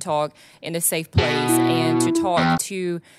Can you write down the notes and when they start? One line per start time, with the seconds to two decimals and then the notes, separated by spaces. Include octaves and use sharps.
1.18 B2 G#4
1.49 E4
2.15 E4
2.37 E2 G5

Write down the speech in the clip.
talk in a safe place, and to talk to